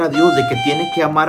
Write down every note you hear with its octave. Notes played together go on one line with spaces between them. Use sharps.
F5
G5